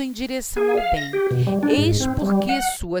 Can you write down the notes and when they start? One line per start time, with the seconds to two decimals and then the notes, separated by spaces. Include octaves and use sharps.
0.57 G#4
0.77 F5
0.96 A#6
1.13 G4
1.31 B2
1.47 G3
1.63 D4
1.78 G#2
2.00 C4
2.22 G3
2.49 F#5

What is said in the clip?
em direção ao bem. Eis porque sua